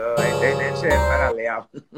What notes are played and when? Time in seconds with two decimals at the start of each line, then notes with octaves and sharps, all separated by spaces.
0.17 G2 C#3 F3
0.90 D2 C4 C5 D5 A#5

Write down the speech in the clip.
A internet é paralelo.